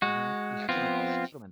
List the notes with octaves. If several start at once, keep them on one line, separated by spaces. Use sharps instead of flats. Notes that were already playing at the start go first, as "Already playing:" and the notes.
G#3 F#4
F3 B3 C4 F4